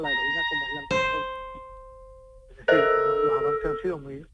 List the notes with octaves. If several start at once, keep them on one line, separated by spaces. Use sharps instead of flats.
A#5
C5
A4 A#4 C5 D#5 E5